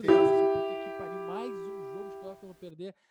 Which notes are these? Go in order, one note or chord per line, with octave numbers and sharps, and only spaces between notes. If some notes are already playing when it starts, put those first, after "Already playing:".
E4 G4